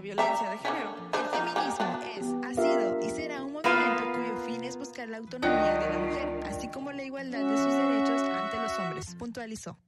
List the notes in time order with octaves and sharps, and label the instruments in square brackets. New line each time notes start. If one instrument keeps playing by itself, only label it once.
[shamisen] G3 E5 A#5
D3 A#3 C#4
D4 G#4 C5
F3 A#3 D#4
A#3 G4 G#4
F#3 B3 D4
[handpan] B3 G4
D4 F4 G4 A#4 E5 F5
[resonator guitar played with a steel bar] A#3 B3 F4 B4 F5
[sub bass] C#2 [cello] D#3 [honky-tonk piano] F3 D4 [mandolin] F#4 G4 D#5
[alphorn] C#4 [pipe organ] F#4 E5